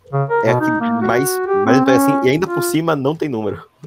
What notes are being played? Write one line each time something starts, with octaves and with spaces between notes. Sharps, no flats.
C#3
A#4
B2
D#4
A#3
F#4
G4
C4
C#4
F4